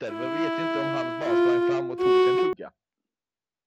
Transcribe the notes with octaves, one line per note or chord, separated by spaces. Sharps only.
E4
F4
F#4